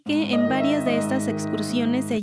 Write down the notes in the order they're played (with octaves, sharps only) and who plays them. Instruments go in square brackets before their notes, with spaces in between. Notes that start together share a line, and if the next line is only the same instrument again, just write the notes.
[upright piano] G#2
D#5
D#3
E5
G#2 D#5
D#3
G#2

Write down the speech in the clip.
que en varias de estas excursiones se